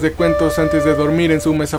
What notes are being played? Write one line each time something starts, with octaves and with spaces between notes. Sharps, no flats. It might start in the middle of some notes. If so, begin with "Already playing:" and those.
D5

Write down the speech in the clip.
de cuentos antes de dormir en su mesa